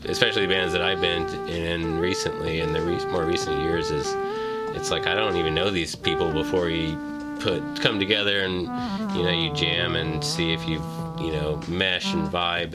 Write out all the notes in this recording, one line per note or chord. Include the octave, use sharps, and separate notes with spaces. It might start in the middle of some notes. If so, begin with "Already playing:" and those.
G4
A4
G4
A4
A4
G4
G4
G4
A4
G4
A4
G4
G4
D4
D4
B3
G3
A3
G3
E3
D3
B2
D3
E3
G3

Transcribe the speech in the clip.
especially bands that I've been in recently in the re- more recent years, is it's like I don't even know these people before you put come together and you know you jam and see if you've you know mesh and vibe